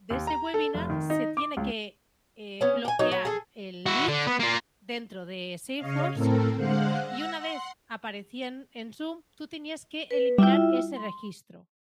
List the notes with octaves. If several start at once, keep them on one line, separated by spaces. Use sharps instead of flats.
D#2
A#5
A4
F1
D#3
D#4
D6
C#2
B3 C#4
G5 G#5
F#3 D#4
F#3
G#4 A4
E4 F#4
D3
B3
A#3 F4
C#3 C#5 D#5 F5
A2 C4 A4 A#4
D3 G#3 C5 F5 F#5 F#6
F#5 E6 A#6
F#5 C6
B4
G3 E4 F4 E5 G5
C6